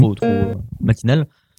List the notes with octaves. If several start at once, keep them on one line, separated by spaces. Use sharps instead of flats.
A#3